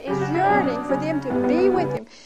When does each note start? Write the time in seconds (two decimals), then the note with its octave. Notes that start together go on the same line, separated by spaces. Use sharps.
0.07 C#3 F#3 G4
0.21 F#4
0.34 E4
0.44 D4
0.49 B2 F#3 C#4
0.64 D4
0.89 C#3 F#3 C#4
1.30 A2 G3 B3
1.44 B3
1.58 B3
1.71 C#3 E3 G3